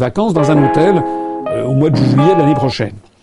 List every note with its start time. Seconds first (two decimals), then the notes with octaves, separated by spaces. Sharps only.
0.37 G#4 D5
0.55 C4 E4 G#4 C5 G#5
1.46 D#5
1.93 D3 D#3 G3 G#3 C#4 D#4
2.18 D5 G#5 D6